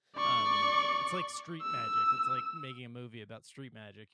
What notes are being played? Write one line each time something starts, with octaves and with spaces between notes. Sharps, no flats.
D5 C#6
E6